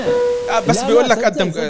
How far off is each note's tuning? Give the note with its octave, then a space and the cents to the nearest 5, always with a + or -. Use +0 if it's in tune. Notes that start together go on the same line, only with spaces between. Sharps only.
B4 -25